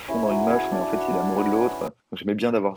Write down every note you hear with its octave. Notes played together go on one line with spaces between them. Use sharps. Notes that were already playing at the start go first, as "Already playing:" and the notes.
C#4 E4 G#4
F#3
C#4 E4 G#4
D4
F#4 B4
D4
F#4 B4
C#4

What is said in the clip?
fond dans une meuf, mais en fait il est amoureux de l'autre, j'aimais bien d'avoir